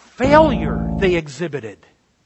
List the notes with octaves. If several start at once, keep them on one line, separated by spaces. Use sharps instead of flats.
A1 D2 A#2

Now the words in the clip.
failure they exhibited?